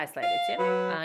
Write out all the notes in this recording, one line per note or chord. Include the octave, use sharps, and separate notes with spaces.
F5
F#3 B4